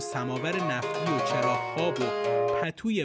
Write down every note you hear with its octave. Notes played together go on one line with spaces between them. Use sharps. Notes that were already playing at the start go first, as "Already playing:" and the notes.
Already playing: F4 G#4
G#3
D#3
F4
D#3 D#4 F#4
G#3 F4 G#4
F4 G#4
G#3 D#4 F#4
C#4 F4
A#2 D#4 F#4
F#4 A#4
A#2
G#3
A#4
G#3 F4 G#4
A#2
A#2